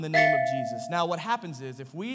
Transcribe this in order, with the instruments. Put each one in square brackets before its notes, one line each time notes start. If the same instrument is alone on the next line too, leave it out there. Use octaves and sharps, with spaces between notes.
[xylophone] E5 F5 A6 C#7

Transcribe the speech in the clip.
the name of Jesus. Now, what happens is if we